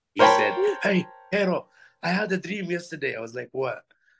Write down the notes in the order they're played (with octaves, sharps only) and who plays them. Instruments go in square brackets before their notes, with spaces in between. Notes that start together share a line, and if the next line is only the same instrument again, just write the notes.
[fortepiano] A#4 C5 C#5 G5 A5 B5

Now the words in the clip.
He said, "Hey, Hero, I had a dream yesterday." I was like, "What?"